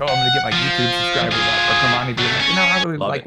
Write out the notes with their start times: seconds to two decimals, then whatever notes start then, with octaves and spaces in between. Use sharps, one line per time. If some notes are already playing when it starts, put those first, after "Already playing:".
0.09 F#5
0.52 F3
1.32 F4 G#4
2.18 F#3 A3
2.40 C#4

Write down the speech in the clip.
oh, I'm going to get my YouTube subscribers up, or Cormani being like, you know, I really Love like it.